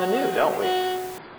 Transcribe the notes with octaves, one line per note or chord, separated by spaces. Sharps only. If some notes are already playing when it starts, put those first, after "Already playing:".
Already playing: F#4
F#4